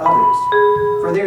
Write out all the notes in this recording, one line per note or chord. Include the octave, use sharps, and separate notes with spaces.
B5
G#4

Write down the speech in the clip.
others, for there